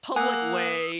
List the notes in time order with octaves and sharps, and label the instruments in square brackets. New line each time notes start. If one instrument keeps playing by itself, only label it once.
[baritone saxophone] A#3 [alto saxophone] F#5 [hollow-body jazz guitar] G#5 [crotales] D#6 E6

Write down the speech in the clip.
public way